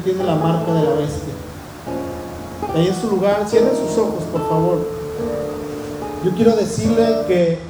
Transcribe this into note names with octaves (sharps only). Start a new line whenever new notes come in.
G#2 E3 A3 G4
G#4
A4
A#4
A#2 F3 G#3 C#4
G#4
G4
F#4
F#4
G#4
D3 F3 A3 C4 D#4 A#4
A4
D2 D3 F#3 A#3
G#4
F#2 D3 F3 A#3 C#5
E5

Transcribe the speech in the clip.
tiene la marca de la bestia ahí en su lugar, cierren sus ojos, por favor. Yo quiero decirle que